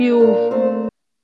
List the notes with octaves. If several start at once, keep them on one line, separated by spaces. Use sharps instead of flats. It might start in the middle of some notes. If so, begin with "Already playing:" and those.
Already playing: D4
A#2 A#3 A#4
A3 C4 C5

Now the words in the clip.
Jú,